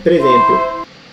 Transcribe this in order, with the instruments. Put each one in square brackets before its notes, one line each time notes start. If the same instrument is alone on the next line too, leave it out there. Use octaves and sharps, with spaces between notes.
[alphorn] E4 [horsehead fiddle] C5 [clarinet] C6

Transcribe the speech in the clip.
Per esempio,